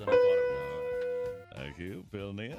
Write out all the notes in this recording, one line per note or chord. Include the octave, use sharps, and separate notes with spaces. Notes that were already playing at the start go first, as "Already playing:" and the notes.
C5
B4